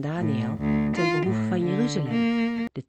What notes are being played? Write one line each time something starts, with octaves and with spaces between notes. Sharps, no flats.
A2
D2
F4
A2
D3
A#3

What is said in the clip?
Daniel ten behoeve van Jeruzalem, de